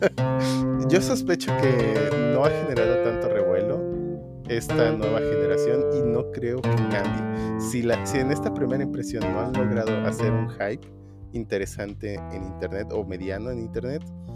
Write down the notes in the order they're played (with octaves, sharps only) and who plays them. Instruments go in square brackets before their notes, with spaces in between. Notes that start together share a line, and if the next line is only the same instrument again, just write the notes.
[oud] C3
C3
C#3
C#3
D3
D3
D#3
F3
D#3
D3
A#2
A2
G#2
A2
G2
F#2
G#2
A2
A#2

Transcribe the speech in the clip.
Yo sospecho que no ha generado tanto revuelo esta nueva generación y no creo que cambie. Si, la, si en esta primera impresión no han logrado hacer un hype interesante en Internet o mediano en Internet,